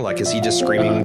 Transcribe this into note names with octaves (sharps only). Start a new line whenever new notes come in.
F3 D5
A#2 E5
F3 F5
C4
E3 E5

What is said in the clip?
Like, is he just screaming Uh-huh.